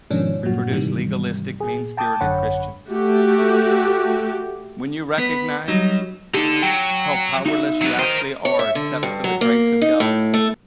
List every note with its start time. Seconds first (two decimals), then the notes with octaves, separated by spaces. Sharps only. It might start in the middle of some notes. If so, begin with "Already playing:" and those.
0.11 G#2 B2 D#3 F3 C#4 D4
0.42 G2 A#2 C#3 F#3 F#4
0.71 G#2 C3 D#3 E3 G3
1.61 A#2 G#4
1.97 G5 A5 D6 D#6 G6 A6
2.20 G#1 F#2 D3 C#5 F#5 B5
2.90 A3 F#4 G4
5.18 B3 B4
5.68 F#3 G3 D#4
6.34 D3 D#4 G4 A4
6.63 F#3 G5
7.46 D#4 F#4 E5
7.81 F#3 B4
7.99 A#4 C5 D#5
8.45 C#5
8.59 E5
8.75 D3
9.03 G2
9.24 F#3
9.41 A#3
9.82 D#4
10.00 A2
10.34 A3